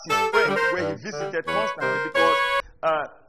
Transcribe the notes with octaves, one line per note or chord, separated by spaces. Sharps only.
G2 G4 A4
G#4 A#4
D3 G3
A#4 C5
G2
D3
G3
E2 B4 C#5
C3 D#3 G3 A#4 C5
E2 B4 C#5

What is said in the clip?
his friend, where he visited constantly because, uh,